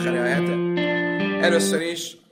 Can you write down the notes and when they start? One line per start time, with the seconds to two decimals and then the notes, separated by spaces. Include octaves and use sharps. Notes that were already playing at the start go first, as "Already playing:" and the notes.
Already playing: F3 A#3
0.35 F3
0.77 D4
1.20 G3